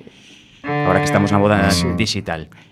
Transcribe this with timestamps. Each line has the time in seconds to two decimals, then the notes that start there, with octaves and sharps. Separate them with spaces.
0.65 D3
1.53 F2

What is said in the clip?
Ahora que estamos na boda sí. digital.